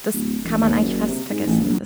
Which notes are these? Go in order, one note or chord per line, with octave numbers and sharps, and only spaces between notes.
D1
E1
D#2
F#1
C3
G#2
A1
A#1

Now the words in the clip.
Das kann man eigentlich fast vergessen. Okay.